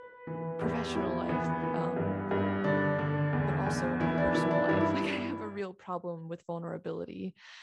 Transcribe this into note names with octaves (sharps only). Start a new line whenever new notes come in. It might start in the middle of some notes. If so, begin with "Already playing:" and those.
Already playing: B4
E3
E2 G4
E2 E4
E3 B3
E3
G2
G2
D3 D4
D3
E2
E2
E3 E4
D4
E3 E4
D4
G2 E4
E4